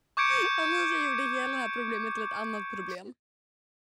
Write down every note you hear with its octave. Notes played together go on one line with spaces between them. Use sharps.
C#6 D6 G6 G#6 C#7 D7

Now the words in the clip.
Alicia gjorde hela det här problemet till ett annat problem.